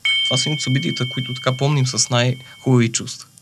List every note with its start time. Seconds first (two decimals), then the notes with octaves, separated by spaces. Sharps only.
0.05 C#7 G7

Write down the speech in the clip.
това са от събитията, които така помним с най-хубави чувства.